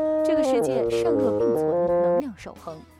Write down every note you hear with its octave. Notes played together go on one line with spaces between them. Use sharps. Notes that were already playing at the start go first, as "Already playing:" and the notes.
Already playing: D#4
C4
A#3
D#3
C3
A#2
A#2
A#2
G#2
A#2
D#3
F3
F3